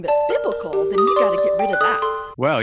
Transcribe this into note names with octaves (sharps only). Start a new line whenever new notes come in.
D5 A5
A#4
A#4
G4
G4 D#6
D6
D5 C6
D5
G5
F#6
A4 D#6
A4 C6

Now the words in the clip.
that's biblical, then you got to get rid of that. Well,